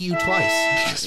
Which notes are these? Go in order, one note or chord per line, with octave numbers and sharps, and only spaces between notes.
E4 A4 E5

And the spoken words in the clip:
you twice. Because